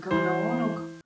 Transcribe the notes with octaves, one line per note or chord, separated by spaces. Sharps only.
E3 C5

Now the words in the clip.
Kao na onog